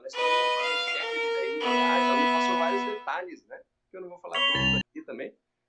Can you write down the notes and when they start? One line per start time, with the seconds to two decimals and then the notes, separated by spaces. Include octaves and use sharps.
0.13 B4 D#5
0.61 F5
1.00 A#4
1.60 B3 E5
4.35 C#5 B5 F7 G7
4.55 C2 A6 F7 G7